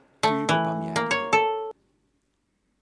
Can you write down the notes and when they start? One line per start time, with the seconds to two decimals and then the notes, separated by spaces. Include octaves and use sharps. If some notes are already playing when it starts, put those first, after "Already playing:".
0.23 A3
0.49 E3
0.96 A#3
1.11 C#5
1.33 A4